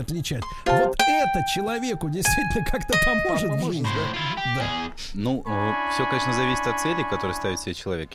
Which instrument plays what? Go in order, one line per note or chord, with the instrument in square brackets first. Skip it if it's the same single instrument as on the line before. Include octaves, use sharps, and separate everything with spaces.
[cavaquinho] C6
[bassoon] C3 [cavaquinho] F4 A5
[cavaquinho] G5
G#5
D#5
[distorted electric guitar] A2 C5
E4 F4
G4
E2 G#4
[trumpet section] C#4 D4 E4 G#5 B5 C#6